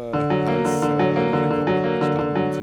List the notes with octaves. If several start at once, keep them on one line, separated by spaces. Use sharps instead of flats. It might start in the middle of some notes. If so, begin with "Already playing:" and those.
D3
F#3
A#3
D3
D3
F#3
A#3
D3
D3
F#3
A#3
D3
D3
F#3